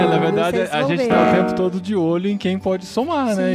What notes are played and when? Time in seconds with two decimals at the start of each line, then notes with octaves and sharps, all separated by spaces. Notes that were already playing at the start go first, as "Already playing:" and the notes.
Already playing: F#3 B3 F4 G#4
1.10 F#3 A#3 D#4